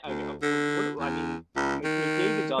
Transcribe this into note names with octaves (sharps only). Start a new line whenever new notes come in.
D2
D3
E2
C#2
D#3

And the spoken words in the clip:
A, what I mean, McDavid's up.